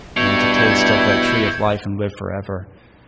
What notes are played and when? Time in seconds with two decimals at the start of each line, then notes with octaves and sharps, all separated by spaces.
0.17 G2 B2 E4 C#5 G6 G#6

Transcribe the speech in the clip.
and to taste of that tree of life and live forever.